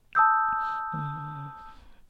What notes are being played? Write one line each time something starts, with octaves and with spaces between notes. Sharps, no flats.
A5 D#6 E6 G6